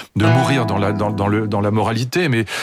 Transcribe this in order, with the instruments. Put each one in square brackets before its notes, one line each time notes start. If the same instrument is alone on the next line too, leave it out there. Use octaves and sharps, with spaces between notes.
[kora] E3 B3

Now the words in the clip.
de mourir dans la dans, dans, le dans la moralité, mais